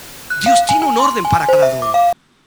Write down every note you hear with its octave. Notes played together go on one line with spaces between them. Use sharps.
F#6
F5
G#5
G#5
C6
G#5
C5
E5
D6
F5